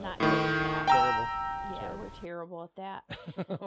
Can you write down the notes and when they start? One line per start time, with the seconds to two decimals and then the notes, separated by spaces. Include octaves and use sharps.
0.20 A2 D#3
0.88 G5 A#5 E6